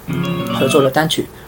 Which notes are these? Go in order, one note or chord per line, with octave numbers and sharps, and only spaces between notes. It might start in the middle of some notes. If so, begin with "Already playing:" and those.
E2 C#3 F3
C#5
B1 A#2 F#3 C#5
D5
E5
D#3 D#5